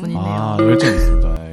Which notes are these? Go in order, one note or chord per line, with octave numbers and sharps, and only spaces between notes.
E4
E1